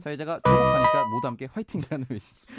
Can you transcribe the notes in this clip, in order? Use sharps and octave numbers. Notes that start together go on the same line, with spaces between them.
C2 B4 D#5 B5 D6
B5